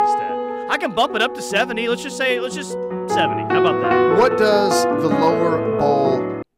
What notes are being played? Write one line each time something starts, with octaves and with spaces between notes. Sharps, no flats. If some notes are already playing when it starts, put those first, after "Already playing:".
Already playing: B3 G#4
A4
B3
A4
A4
B3
F#4
B3
F#3
B3
F#3
B3
F#4
F#3
B4
F#3
A2 G#4
A2
F3 F#4
B3
F4
B3 F#4
F3 A4
B3 A4
B3 G#4
B3 F4
A2 D4
G#3 C#4
A3 B3
A2 A3
A3
B3
G#3
A2
F#3
D4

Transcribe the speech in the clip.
instead. I can bump it up to 70. Let's just say, let's just 70. How about that? What does the lower bowl